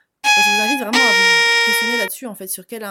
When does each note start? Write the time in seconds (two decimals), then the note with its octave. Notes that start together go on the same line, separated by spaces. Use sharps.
0.24 G#5
0.93 A#4